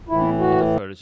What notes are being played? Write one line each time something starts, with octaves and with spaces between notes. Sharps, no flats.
A2 E3 E4
F#4